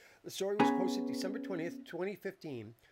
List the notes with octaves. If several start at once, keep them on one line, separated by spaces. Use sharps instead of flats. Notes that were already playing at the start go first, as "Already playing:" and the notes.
B3 C#4 G#4 B4 G#5 A#5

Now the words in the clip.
The story was posted December 20th, 2015,